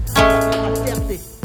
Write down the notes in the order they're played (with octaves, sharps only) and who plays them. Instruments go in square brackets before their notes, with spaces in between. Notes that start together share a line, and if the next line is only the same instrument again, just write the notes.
[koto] G#3 A3 C#4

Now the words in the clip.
Atak yang asyakti